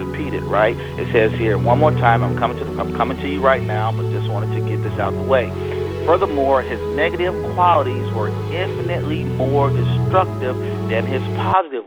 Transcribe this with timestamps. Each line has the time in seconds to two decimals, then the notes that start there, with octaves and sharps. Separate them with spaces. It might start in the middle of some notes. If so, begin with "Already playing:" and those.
Already playing: E2 C#3 F#3 G#4 B4
0.90 E2 B2 F#3
1.55 F#4 A4
2.20 E2 D#3 F#3
2.85 F#4 A4
3.50 A2 F#3
4.15 F#4 A4
4.80 F#2 C#3 F#3 E4 G#4
5.45 F#4 A4
5.77 G#4 B4
6.10 E2 D#3 G#3 G#4 B4
7.40 G#2 D#3 F#3
8.05 F#4 A4
8.70 E2 B2 F#3
9.35 E4 G#4
10.00 G#2 F#3
10.65 F#4 A4